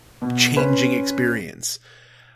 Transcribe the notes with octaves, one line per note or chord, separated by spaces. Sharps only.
B2
C#4 B4 C5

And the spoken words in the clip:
changing experience,